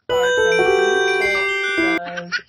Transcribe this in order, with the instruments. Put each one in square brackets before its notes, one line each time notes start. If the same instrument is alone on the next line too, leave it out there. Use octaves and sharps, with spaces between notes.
[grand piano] B4 [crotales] F#7
[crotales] G6
[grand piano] A4 [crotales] G6
[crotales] D7
[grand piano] F#4
[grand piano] G4 [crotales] F#7
[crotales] G6
G6
D7
C7
D6
G7
F#6
[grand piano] E4 [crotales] C7